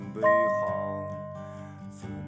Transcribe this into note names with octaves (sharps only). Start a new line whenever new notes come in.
D#5 C6 A#6